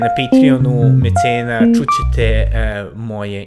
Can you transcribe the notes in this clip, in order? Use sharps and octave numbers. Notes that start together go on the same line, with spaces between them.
F5
C4
C#3
C3
F#2
F5
A#3
D6
B1
G#1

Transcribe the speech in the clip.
na Patreonu mecena, čućete moje